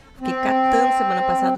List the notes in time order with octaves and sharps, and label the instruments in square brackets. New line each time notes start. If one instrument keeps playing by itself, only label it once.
[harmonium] C4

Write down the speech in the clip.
Fiquei catando semana passada